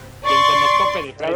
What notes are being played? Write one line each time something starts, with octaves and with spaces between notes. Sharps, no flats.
D5 C6 C#6